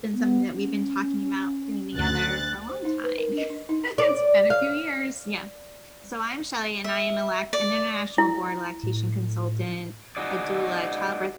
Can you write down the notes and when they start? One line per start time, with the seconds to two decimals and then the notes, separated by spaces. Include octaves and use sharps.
0.14 B3
0.53 C#4
1.94 D2 F#6 A6
2.69 C5
2.85 D#4
3.04 B4
3.18 A#4
3.37 D#5
3.50 D4
3.69 D#4
3.98 D5
4.50 F5
6.84 E5
7.53 D5
8.18 E4
8.83 A2
10.17 D#4 F#4 G#4 D5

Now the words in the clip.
been something that we've been talking about doing together for a long time. it's been a few years. Yeah. So, I'm Shelly, and I am a lact- an international board lactation consultant, a doula, childbirth